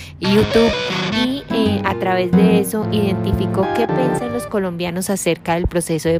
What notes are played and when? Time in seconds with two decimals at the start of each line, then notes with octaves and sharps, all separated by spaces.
0.24 B2
0.37 G#2
0.52 C#5 D#5
0.73 B1 B4
0.90 D#2 F#3
1.12 A3
1.50 A3 C4 E4
1.65 G2 D#4 G#4 G5 G#5
1.86 A#2 F4 A5
2.33 F3 F#3 C4 A#4 B4 D#5
2.82 A2 F3
3.63 D#4 F4 G4 G#5
3.89 D3 D#3 F3 G4 A4
4.21 D5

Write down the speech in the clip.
YouTube y eh, a través de eso identificó qué piensan los colombianos acerca del proceso de